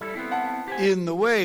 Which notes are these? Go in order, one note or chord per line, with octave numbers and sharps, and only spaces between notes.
G3 E4 A4
B3 C4 E4
F#5 A5
G4 C5 G#5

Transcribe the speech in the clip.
in the way.